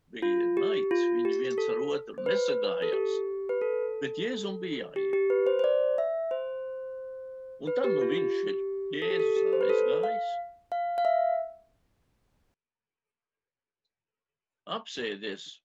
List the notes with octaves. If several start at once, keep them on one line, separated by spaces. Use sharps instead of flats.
F4
G4
F4
G4
A4
C5
B4
A4
G4
B4
A4
G4
G4
B4
C5
C5
D5
E5
C5
B4
G4
F4
G4
A4
G4
A4
G4
C5
B4
A4
F5
F5
F5
E5